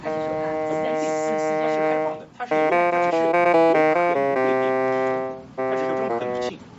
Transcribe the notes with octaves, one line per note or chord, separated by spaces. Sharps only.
D#3
D#3
F3
F3
E3
F3
F3
E3
D#3
F3
C#3
C3
C3
A#2
B2